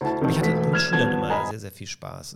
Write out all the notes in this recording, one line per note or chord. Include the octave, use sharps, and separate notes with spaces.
D2 E4 A5
E1 C3 D#3
E1 A3 B6
F6 G#6 E7
D#1 B3 A5 G#6
D#5 G#5 A#5 B5